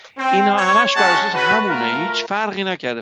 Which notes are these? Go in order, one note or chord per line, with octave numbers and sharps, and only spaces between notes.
C4
C#5
G#3 C#4 F#4 F#5 A5
F#4 B4
A3 F4 A#4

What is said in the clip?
اینا همش بر اساس همونه. هیچ فرقی نکرده.